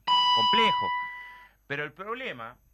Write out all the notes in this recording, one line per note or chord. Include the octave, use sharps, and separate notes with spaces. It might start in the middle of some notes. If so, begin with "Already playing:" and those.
B5